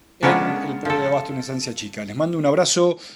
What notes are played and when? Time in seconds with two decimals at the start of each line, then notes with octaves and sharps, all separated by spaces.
0.23 G#3 A#3 B3 C#4 D4
0.85 F3 A4